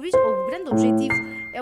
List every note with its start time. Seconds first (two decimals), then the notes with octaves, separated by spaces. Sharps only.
0.13 C5
0.71 A2
1.10 C7